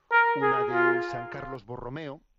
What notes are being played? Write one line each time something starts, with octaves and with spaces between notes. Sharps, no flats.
A#4
G#4
F4